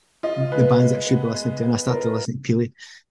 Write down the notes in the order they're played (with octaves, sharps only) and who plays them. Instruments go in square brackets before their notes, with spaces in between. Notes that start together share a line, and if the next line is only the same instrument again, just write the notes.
[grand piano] F4 [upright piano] D#5
[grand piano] G#3 [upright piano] B4
[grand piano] G#3
B3
G#3
B3
[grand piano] F4 [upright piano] A#4